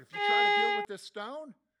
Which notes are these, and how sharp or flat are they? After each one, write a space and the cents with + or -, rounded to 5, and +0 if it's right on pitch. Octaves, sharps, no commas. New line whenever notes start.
G#4 -20